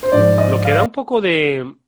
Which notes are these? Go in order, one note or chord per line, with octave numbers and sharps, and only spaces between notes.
C5
G#2 F3 D5
D#5
F5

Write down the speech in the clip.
Lo que da un poco de,